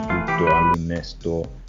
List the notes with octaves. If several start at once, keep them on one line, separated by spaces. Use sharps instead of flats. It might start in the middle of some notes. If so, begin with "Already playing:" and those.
Already playing: A3
E3 F4
E3 G4
G3 B4